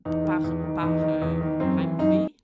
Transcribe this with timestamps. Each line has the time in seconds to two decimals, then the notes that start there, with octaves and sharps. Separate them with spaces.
0.05 E2 D#4
0.25 D#3
0.44 E2
0.64 D#3
0.83 E2 D#4
1.02 D#3
1.22 E2
1.41 D#3
1.60 F#2 C4
1.80 E3
1.99 F#2 D#4